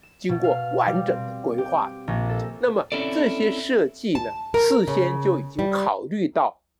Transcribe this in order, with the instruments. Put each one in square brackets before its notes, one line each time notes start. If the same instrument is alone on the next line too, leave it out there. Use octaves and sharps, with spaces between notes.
[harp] E7
B2
F5
G3
C4
G4
A#1
A4
[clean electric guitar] C4 C#4 E4 A4 D5
[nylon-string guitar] A5
A#4
C#3
G3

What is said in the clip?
经过完整的规划的。那么这些设计呢，事先就已经考虑到